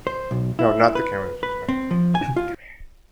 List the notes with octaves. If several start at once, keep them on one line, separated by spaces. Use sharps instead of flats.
C5
B1
E4
B4
B4
C4
F3
G#5
F4